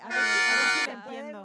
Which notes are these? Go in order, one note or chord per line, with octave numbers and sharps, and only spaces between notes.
F4 A#4 D5 F#5